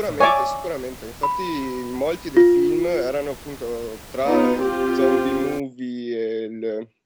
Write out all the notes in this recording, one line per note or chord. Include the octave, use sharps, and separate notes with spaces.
C#5 D5 E5 G#5 D6
B5
F4
B3 D#4 F4
C4 F4 G4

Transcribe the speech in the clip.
Sicuramente, sicuramente, infatti molti dei film erano appunto tra zombie movie e il